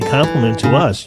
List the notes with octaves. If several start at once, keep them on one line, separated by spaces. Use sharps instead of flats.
A4
E3
C#3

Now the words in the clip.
compliment to us.